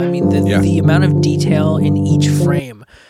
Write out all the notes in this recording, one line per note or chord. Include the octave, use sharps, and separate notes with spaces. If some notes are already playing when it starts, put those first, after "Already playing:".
Already playing: F3
G2
G2
D3
F3
G2
G2
D3
F3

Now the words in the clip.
I mean the Yeah. the amount of detail in each frame,